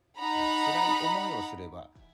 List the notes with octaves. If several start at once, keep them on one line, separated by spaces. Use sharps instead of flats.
D#4 F#5 A#5 B5